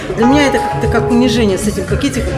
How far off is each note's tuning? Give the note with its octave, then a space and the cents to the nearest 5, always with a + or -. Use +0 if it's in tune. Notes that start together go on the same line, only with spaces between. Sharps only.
G#4 +0 B4 -35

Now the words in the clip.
Для меня это как-то как унижение с этим пакетиком.